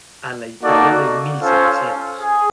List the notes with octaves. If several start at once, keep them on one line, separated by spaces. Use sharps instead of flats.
A#3 D#4 F#4 A4 D5
C#4 F4 A4 C5 F5
G#4